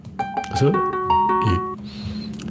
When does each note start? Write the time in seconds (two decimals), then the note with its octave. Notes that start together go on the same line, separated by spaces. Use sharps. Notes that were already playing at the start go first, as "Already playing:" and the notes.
0.19 G5
0.37 G5
0.56 G5
0.74 F#4
0.93 F#4
1.10 A#5
1.29 F#4
1.47 F#4